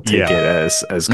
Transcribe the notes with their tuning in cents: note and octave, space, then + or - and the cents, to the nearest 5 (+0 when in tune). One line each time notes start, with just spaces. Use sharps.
D#5 +25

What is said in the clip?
take Yeah. it as as Mhm.